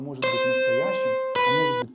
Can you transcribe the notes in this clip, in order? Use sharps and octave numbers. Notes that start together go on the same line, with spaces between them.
C5
B4